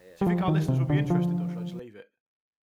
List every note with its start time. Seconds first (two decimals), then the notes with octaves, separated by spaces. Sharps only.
0.21 G3
0.27 F3
0.48 D#3
0.69 C3
0.90 D3
1.10 F3